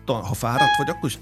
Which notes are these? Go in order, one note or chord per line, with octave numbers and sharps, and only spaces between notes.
G#5